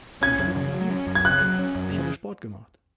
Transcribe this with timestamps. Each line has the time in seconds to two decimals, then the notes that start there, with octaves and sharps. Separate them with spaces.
0.22 C#4 G#6
0.39 F#2
0.56 C#3
0.73 F#3
0.90 C#4
1.07 F#2
1.15 G#6
1.25 C#3 F#6
1.41 F#3
1.59 C#4
1.75 F#2
1.92 C#3